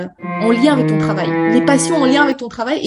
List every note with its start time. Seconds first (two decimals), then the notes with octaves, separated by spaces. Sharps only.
0.25 F3
0.73 D#3
1.21 E3
1.69 E3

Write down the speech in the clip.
en lien avec ton travail, les passions en lien avec ton travail.